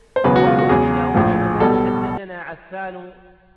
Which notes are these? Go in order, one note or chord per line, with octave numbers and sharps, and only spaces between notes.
C5
E1 E2 C#3 F#3 B4
F#4
F4
F#4
E2 C#3 F#3 G#4
A#1 A2 F3
B1 B2 G3 A4